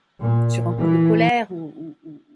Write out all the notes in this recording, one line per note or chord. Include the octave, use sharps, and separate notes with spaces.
A#2
E3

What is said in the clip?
sur un coup de colère ou,